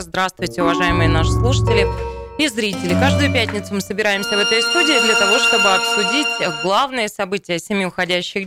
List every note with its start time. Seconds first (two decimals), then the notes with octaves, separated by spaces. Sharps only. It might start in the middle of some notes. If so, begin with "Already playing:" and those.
0.39 A#2
0.60 D4 F#4 C#6
0.88 F2 A2
1.04 C2
1.67 A#4 C#5 A#5
2.73 C4
2.89 F#2
3.07 D5
4.17 A#3 F6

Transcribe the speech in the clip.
Здравствуйте, уважаемые наши слушатели и зрители. Каждую пятницу мы собираемся в этой студии для того, чтобы обсудить главные события семи уходящих